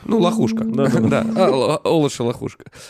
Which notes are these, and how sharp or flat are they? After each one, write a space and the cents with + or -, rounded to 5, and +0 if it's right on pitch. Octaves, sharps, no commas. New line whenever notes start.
A3 +25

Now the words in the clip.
Ну, лохушка. Да-да-да. Да, а, л- олуша, лохушка.